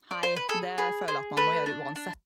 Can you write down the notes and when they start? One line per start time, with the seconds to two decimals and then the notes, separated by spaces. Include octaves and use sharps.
0.11 D5
0.23 C5
0.36 B4
0.49 G#4 A4
0.78 G#4 B4
1.08 G#4 C5
1.37 A3 B4
1.66 D4
1.96 D4